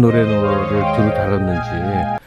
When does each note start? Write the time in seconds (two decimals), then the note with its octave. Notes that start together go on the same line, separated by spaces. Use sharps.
0.05 D#2 D#3 G#3 C5 D#5
0.24 C5 D#5
0.43 C#5 F5
0.62 C#5 F5
0.77 F5
0.81 D#5 G5
1.00 C#5 F5
1.19 A#1 A#2 G#3 D#5 G5
1.48 F5 G#5